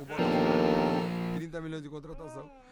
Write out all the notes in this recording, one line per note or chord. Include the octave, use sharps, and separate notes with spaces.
D#2 F3 A#3 B3 D4 A4 A#4 G5